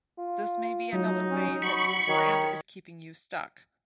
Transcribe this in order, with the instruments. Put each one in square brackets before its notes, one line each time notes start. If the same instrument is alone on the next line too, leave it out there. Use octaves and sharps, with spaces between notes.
[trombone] F4
[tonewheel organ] F#3 [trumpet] D#4
[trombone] C#4
[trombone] F#3 [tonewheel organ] B5 C#6
[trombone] D#3 [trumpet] C#5